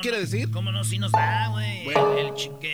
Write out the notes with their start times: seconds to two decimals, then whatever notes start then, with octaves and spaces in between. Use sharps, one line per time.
0.23 A2
1.14 A5
1.95 C#3 G#3 D5